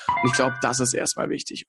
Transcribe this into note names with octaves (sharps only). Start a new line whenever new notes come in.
B5
F5
D6
G6
F#6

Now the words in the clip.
Und ich glaube, das ist erstmal wichtig.